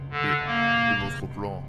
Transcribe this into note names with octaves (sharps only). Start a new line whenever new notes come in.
D3
A#3